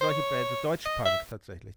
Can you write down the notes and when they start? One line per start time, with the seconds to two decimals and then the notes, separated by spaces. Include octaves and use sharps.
0.01 C5
0.10 C#5
0.86 D#5
1.06 E5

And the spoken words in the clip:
solche Bands, so Deutschpunk tatsächlich.